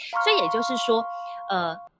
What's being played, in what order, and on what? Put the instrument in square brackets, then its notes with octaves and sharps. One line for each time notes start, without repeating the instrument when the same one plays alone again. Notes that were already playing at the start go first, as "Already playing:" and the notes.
[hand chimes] F5 A#5 C6 C#6 F6